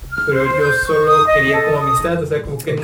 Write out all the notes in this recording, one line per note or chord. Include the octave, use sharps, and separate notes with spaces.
F6
C5
G6
C#6
D#6
D#5
A4
D#6